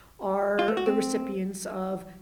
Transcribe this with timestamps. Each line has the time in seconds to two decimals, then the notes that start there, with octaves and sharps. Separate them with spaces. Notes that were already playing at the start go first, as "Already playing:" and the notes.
0.59 F4
0.68 A3
0.77 F#4
0.86 C4